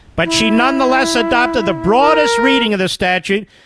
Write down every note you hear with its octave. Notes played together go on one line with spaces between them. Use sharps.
E4
A#4